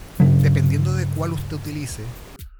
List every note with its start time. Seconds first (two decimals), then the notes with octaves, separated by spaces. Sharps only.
0.20 G2 C#3 F#3